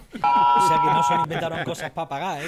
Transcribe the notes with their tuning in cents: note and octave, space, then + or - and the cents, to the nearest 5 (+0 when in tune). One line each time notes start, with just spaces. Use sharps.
G#5 +0 B5 -35 E6 +35